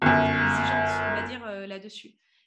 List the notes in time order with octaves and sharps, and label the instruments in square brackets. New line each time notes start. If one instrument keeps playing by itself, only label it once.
[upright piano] G1 F#2